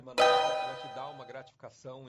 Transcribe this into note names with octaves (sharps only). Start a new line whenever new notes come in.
B4 D#5 G5